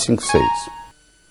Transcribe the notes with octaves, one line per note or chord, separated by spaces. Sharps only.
C#6
G#5
A#5